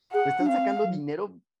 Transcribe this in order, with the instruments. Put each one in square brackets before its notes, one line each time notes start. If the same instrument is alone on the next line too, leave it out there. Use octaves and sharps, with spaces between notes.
[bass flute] G#4 [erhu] F#5
[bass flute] D4
[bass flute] C4 [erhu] F5
[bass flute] F#3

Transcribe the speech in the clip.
Pues están sacando dinero